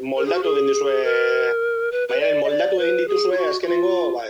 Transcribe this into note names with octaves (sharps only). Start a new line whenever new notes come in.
A#4
G#4
F#4
G#4
A#4
B4
B4
D5
D#5
D5
B4
G#4
F4
F#4
F#4
F4